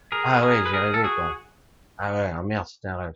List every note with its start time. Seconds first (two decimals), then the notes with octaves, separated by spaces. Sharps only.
0.12 G#4 A#4
0.43 G#4 A#4
0.66 B4
0.73 G#4 A#4
0.94 A4
1.04 F#4 G#4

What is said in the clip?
Ah ouais, j'ai rêvé quoi. Ah ouais, ah merde, c'était un rêve.